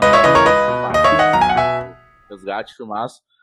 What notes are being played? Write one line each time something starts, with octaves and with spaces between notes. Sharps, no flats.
C#2 B4 D#5
C#5 E5
C#3 E3 B4 D#5
A#4 C#5
C#2 B4 D#5
B2
D#2 D#5
C#5 E5
D#3
D#5 F#5
B1 A#5
G#5
F#5
B2 E5 G#5